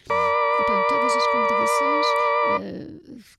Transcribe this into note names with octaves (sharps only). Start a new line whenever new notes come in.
A#4 D5 B5 D6